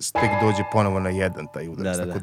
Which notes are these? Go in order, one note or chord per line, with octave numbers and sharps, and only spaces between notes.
D5 G#5 A5 B5 G#6 C7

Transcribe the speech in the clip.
tek dođe ponovo na jedan taj udarac. Da, da, Tako da.